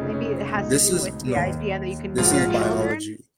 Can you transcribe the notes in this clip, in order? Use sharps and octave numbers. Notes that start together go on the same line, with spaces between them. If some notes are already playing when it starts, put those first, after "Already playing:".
Already playing: F1 F2 C#3 D#4
C#4
C#2 B2 D#4
D#2 D#3
A#1 G#2 F3 F4
F#4
F4
F4
F#4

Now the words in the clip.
Maybe it has This to do is- with the no, idea that you can this is children. biology.